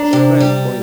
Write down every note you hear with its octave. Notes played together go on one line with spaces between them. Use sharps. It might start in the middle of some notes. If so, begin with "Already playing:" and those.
Already playing: D4 A#5
C3
G3